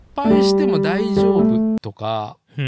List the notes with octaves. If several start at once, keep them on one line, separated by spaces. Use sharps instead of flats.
A3
G3
G3
A3